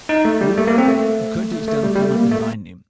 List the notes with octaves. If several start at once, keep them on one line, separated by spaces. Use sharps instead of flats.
D#4
A3
G3
A3
A#3
C4
A3
A3
A3
G3
G3
A3
A#3
A3